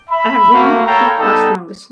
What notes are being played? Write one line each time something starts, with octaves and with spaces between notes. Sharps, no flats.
E5 B5
A3 A#3 F#4
A4 C#5 F5 G5 A#5 B5
G3 B3 D#4 G4 A4